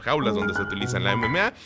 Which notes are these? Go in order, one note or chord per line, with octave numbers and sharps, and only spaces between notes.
G#3
F6
F#6
B2
B5
B6